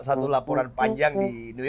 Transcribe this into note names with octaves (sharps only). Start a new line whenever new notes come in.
C3
D3
A3
G3